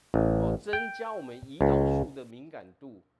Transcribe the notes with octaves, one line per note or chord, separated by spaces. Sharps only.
A1
G5
C#2